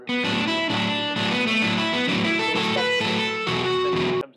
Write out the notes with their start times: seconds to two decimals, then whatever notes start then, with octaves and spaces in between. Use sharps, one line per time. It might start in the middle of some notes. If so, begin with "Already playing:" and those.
0.09 B3
0.24 A2 F#3 D4
0.47 E4
0.70 A2 F#3 D4
1.16 A2 F#3 D4
1.31 B3
1.47 A3
1.62 A2 F#3 D4
1.78 E4
1.93 B3
2.08 A2 F#3 D4
2.24 E4
2.39 A4
2.55 A2 F#3 A4
2.77 B4
3.00 A2 F#3 A4
3.47 E2 B2 F#3 F#4
3.93 E2 B2 F#3